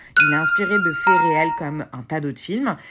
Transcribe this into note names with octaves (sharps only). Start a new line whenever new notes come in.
F6 F#6 D#7
A#5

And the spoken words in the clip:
Il est inspiré de faits réels comme un tas d'autres films.